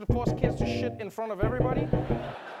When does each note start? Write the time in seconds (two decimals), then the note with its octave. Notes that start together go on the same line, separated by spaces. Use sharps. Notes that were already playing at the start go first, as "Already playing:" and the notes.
0.09 G2 A#2
0.26 B2 D#3
0.43 B2 D#3
0.60 G2 A#2
1.43 G#2 B2
1.60 B2 D#3
1.71 C#3
1.76 B2 D#3
1.93 B2 D#3
2.10 A#2 C#3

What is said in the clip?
to force kids to shit in front of everybody?